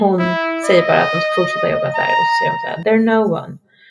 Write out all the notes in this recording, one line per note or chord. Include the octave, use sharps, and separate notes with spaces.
E4
D#5
A#5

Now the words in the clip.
hon säger bara att de ska fortsätta jobba så här och så säger hon så här, they're no one.